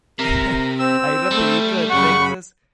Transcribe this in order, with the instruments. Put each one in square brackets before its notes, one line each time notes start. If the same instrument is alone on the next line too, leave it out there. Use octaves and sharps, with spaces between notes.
[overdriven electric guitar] C3 [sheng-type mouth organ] A#4
[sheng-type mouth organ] C4 E6
[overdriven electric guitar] G3 [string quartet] A3
[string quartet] F#2 C#3 B5 [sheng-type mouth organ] F#5 [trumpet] C#6